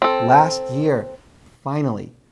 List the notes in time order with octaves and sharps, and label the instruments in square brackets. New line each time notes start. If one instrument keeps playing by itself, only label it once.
[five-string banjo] C4 A4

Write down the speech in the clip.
last year, finally,